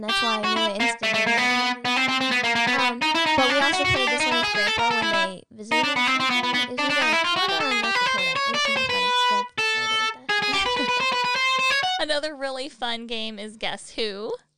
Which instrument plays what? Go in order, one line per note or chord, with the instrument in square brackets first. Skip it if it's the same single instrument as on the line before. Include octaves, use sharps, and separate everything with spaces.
[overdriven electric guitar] G4
F#4
E4
A#3
A3
A3
A#3
B3
B3
C4
C4
C4
B3
A#3
A#3
B3
B3
D#4
E4
D#4
C#4
D4
E4
F#4
F#4
G4
D4
D#4
E4
G#4
G#4
A4
A#4
A4
E4
E4
D#4
D4
B3
C4
C4
B3
B3
B3
D4
D4
D#4
E4
F4
F#4
G4
A4
G#4
G4
B4
C5
C5
C#5
D5
C#5
C5
B4
A4
G#4
G#4
G4
B4
B4
B4
C5
B4
B4
C5
C5
C#5
F#5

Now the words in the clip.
That's why I knew it instantly when I called it out. Yeah. Um, but we also played this one with Grandpa when they visited us one time. It was either in Florida or North Dakota. It was super funny because Grandpa played it with us. Another really fun game is Guess Who.